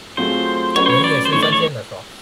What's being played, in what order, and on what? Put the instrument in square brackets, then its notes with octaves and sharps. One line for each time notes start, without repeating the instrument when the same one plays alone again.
[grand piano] F#3 A3 C4 F4 G#4 [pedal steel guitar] C5
[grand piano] F#3 A3 C#4 F#4 B4 [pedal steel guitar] C#5
[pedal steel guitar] C5
C#5
D5
C5
[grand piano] E3 A3 D4 [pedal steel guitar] C#5
[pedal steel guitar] D5
C#5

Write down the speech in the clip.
人月薪三千的时候，